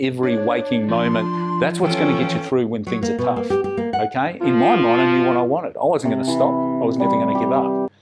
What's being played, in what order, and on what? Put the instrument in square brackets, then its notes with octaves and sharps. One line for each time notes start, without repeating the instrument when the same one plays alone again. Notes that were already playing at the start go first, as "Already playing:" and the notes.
[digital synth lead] D4 [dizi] C#5
[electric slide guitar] F3 [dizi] C6
[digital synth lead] E3 [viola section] C#4 F4 A4 [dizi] G5
[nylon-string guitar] F#3
A#3
B2
A#3
G4
G4
A#3
F#5
[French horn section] F3 [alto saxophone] F4
[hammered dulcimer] C3
E3
G3
G4